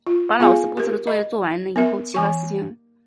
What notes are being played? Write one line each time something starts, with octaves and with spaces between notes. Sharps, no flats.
F4
B3 F4 G#4 F5 G#5
G4 A#4
D#5
B3 A#4 E5
E3 G#5 C#6